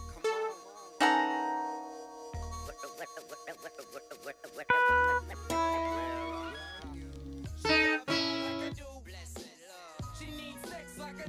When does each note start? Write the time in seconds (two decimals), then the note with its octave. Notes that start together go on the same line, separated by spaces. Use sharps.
0.24 A4
1.00 E3 C#4 D#4 A4 F#5 A#5
4.70 B4
5.50 E4
7.65 D#4 A4
8.08 C#4 E4